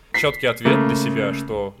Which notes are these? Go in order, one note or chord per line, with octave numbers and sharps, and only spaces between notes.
B6 C7
C#3 A3 A#3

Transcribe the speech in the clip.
четкий ответ для себя, что